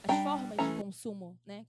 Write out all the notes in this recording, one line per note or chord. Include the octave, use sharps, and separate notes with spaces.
G3 D4 G5 A#5
E3 A3 C#4 A#5